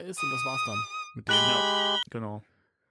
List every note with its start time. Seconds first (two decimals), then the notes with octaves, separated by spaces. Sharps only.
0.18 D#6
1.29 G#3 G4 B5 F#6 F#7 G7